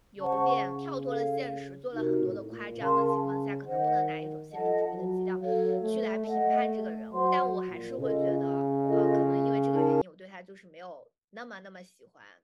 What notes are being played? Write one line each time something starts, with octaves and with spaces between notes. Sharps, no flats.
C#3 C5 F#5 A5 C#6
A4 C#5 F5
C3 D#4 F#4 A#4
A2
A#2
C#3 A#4 F5 A5 C6
D#3 C5 D#5 F#5
F3 A4 D#5 F#5 A5
F#3
F#3 A4 C#5 F5
A3
A3 A4 D#5 F#5
F#3 C5 F#5 C6
F#3
A#2
C#3 F4 A4 D#5
F4 A4 D#5
D#4 A#4 C#5 A5